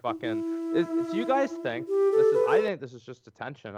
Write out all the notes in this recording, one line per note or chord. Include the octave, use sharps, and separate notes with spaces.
E4
E4
G4
A4
B4
A4